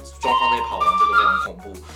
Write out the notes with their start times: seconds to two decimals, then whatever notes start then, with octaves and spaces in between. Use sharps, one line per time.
0.23 A#5
0.31 C6
0.39 A#5
0.81 D6
1.00 D6
1.13 F6
1.18 D#6